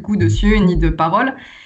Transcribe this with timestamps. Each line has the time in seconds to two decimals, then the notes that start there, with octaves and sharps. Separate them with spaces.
0.20 G#2
0.36 F1
0.62 F3
0.75 G1